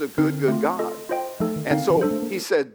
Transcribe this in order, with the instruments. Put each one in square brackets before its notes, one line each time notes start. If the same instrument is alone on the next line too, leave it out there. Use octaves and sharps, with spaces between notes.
[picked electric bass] D3 [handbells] C4 D#4 A#4
[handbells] A3 C4 F4
F4 A4 D#5
F4 C5 D#5 G5
[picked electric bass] F3 [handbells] A3 D#4 A4
[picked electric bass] D#3
[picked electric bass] D3 [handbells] C4 D#4 A#4 F5
[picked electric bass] D#3
F3
[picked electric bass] G3 [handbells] D4 A4 C5
[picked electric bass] A3
A#3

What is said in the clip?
a good, good God. And so he said,